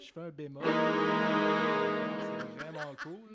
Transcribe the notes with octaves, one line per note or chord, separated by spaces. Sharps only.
E3 G#3 A#3 D#4